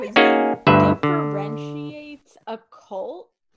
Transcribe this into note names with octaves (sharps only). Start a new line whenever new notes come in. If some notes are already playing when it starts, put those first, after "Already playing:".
A#3 C#4 D#4 F#4 G#4
G1 D2 G2 B4 E5
D3